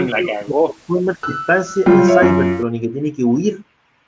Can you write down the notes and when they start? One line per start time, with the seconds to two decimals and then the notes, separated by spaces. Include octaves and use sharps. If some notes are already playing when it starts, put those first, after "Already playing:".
1.23 E6 F#6
1.86 F#3 G3 F4 G5
2.08 C#5 E5
2.22 F#2 F4